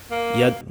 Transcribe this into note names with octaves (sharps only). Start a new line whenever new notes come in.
A#3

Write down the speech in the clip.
ja